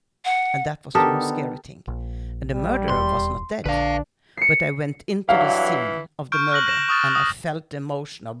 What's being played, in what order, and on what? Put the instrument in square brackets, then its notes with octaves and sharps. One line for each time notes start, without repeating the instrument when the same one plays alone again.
[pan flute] F#5
[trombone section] D3 D#3 B3 [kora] G4 A4 A#4 [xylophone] A5 D#6
[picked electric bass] A#1
[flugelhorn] G3
[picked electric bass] D#1 E2 [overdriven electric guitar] C6
[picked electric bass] A#1 D3 [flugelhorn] D4 [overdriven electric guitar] B4 F5
[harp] C7 C#7
[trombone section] G2 F#3 [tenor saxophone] E3 [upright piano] F5
[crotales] C#6 F6 G6 D7
F6 F#6 A#6 F#7
F6 A#6 E7
C#6 D#6 F6 A6
F6
D#6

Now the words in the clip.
And that was the most scary thing. And the murderer was not dead. But I went into the scene of the murder and I felt the emotion of